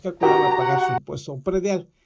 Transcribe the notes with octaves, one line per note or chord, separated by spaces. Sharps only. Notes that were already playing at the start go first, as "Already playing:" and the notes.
F#4 G4 A#5
F#5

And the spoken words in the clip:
que acudieron a pagar su impuesto predial